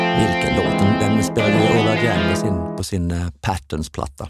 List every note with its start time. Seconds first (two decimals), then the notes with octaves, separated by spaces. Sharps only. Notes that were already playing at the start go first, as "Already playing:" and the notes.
Already playing: F3 A3 C4
0.65 E3 G#3
1.39 G#3 D4
1.47 F3
1.55 E3
1.59 F3 C4
1.77 B3
1.96 G#3
2.15 E3 F3 G#3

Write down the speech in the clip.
Vilken låt! Den, den spelade ju Ola Janglers in på sin uh, Patterns-platta.